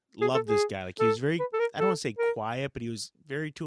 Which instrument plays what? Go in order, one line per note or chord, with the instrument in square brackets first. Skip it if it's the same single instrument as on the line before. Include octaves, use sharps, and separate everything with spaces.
[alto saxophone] G#4
A4
G#4
A4
B4
A4
A#4
A4
A#4